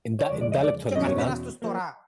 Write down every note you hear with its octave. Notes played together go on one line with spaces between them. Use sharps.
C#5
E2 C#3 F3 G#3 D5
D5
D#5
D5
E2 B2 G#3 C#4 D#5
C#5
B4
F3 A#3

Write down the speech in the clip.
Εντά λεπτό Και εμπήκα. καθένας τους τώρα.